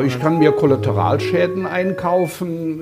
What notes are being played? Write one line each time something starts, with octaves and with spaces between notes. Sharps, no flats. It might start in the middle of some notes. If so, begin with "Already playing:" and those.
G#5
G#4
G#2
F#4
A6
C#5
D7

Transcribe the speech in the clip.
ich kann mir Kollateralschäden einkaufen,